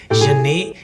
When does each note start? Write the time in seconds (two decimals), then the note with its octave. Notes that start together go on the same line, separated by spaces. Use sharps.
0.10 A2 G4
0.21 G#4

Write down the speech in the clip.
ယနေ့